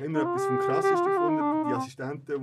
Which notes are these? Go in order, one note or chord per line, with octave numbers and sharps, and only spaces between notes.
D#4
F4
G4
G4
F4
G4
F4
D#4
D4
D#4
D4
C4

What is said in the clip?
immer etwas vom krassesten gefunden. Die Assistenten,